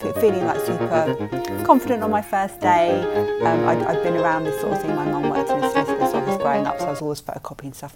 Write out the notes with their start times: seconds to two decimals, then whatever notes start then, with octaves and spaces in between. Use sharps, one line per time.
0.02 G#2 C#5
0.15 G2 D#5
0.28 G#2 F4
0.41 A#2 G4
0.55 G#4
0.67 A#2
0.80 A#2
0.93 A#2
1.06 C3 A#4
1.20 G#2
1.32 C3 F4
1.49 G2
1.58 G#2 F4
1.85 G#2
1.97 G2
2.62 G#2 D#4
2.75 F4
2.88 G2 G4
3.02 G#4
3.14 G#2 G#4
3.28 G#4
3.40 A#2 A#4
3.54 F4
3.66 D#4
3.80 G4
3.93 G#4
4.06 C5
4.18 C5
4.31 C5
4.45 G#4
4.57 G#4
4.66 G#3
4.71 G3 G4
4.88 G#3 F4
5.05 G#3 F4
5.23 A#3 G4
5.35 C#4 A#4
5.49 C4 C5
5.62 C4 A#4
5.75 C#4 A#4
5.88 C#4 G#4
6.01 C4 F4
6.14 A#3 G4
6.27 G3 C#5
6.40 A#3 C#5
6.53 G#3 D#5
6.66 F5
6.79 F3 F5